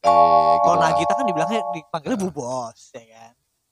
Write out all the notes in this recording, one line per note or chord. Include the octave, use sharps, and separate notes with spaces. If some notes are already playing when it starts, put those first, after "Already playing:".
D5 F5 G#5 A5 C#6